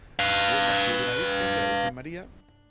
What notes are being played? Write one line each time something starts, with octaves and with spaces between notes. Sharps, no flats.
B4 F5